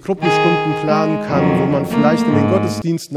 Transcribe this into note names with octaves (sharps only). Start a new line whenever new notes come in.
D#3 G#4
G#3
F2 D#3 F#3
A3 A#3
G#2